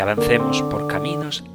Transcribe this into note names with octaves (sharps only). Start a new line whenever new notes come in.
D3 A#3
C4